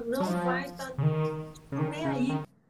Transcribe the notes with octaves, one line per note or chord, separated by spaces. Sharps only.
F#3
F3
C#3
D#3
C#3
D#3
C#3
D#3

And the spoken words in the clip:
não vai estar tá, tipo, nem aí.